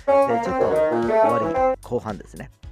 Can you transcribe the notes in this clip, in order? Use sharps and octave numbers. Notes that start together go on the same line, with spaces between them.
C#4
A#3
C4
F#2
D#3
A#2
A3
C#4
E3
C4